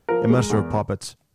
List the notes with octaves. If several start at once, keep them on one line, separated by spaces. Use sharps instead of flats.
F3 A#4
G#3
E2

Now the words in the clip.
ja Master of Puppets